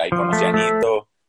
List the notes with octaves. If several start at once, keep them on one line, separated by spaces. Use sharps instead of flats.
F3
A3
A3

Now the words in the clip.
ahí conocí a Nito,